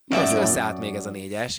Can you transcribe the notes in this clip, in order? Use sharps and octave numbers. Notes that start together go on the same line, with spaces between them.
F#2 D5 E5